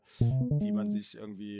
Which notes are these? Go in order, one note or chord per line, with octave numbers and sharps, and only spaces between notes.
A#2
C3
B3
D3
G#3